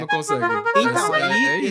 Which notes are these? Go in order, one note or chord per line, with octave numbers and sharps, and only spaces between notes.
G#5
G#4
F4
A#4
G#4
A#4
C#5
A#4
F4
G#4
D#5
F5
A#5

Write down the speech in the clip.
não consegue? Então, Essa- é- aí é isso.